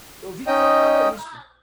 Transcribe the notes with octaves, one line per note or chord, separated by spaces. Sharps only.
C#4 D#4 D#5 G5